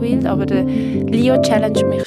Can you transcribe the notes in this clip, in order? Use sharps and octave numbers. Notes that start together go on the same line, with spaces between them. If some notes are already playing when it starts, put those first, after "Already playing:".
Already playing: F2 D3 A3 C4
F2
D3
C4
A3
G2
D3
E5
C4 D5
A3
G2 C5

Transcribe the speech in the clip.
wild, aber der Leo challenged mich